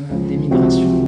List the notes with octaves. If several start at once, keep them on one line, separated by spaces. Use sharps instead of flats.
C#2 C#3 F3
C#2 C3 F3 C4 F#4